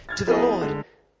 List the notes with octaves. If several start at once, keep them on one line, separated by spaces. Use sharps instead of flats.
F6 G#6 A6
F3 B3 C4 E4 G#4 D#5
D3 G#3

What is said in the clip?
to the Lord.